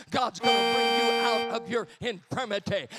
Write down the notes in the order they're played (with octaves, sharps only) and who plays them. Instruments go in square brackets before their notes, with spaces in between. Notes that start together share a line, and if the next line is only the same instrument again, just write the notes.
[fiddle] A#3 G5